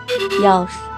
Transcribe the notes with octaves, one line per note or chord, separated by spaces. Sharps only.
B4
G4
G4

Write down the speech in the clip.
钥匙